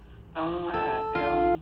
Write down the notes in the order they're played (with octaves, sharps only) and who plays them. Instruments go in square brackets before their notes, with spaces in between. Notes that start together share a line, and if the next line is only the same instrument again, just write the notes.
[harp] A4
F4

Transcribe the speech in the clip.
Então, é, é um